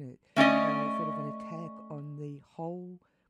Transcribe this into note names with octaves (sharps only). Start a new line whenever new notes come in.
A3 C#4 D5 D#5